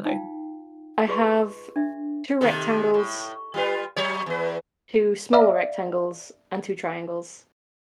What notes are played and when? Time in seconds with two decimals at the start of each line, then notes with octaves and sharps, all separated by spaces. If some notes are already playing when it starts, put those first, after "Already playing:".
0.05 D#4 F4 F5 G5
1.08 F4 G#4 B4 D#5 C6 C#6
1.76 D4 E5
2.41 C3 D#3 A4
2.94 A2
3.54 G3 F4 B4
3.96 F#3 C#5
4.26 E2 B4
5.33 D5 E5 F5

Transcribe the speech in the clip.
though? I have two rectangles, two smaller rectangles, and two triangles.